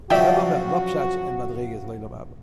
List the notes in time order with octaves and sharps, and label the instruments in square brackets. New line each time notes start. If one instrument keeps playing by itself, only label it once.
[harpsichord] C#3 F#3 [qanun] F3 [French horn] F#4 [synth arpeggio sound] D5 E5 G5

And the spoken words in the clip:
הרב אומר לא פשט שאין מדרגס לעולם אבא.